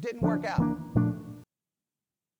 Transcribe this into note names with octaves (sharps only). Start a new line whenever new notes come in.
D3 F3 A#3 D4
E3 A#3 D4
A#2 F3 A3 D4